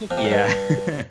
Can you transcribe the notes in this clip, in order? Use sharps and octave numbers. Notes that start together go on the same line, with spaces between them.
F2
C3
F#2
G2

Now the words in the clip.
yeah.